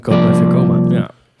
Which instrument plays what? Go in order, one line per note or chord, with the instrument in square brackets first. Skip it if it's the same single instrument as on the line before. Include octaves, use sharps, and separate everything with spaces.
[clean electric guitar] C2 F3 A#3 D5